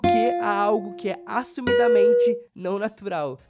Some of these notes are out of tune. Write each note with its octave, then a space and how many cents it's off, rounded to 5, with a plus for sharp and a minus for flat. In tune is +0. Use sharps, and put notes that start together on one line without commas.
F4 +5
B4 -35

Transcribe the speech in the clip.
que a algo que é assumidamente não natural.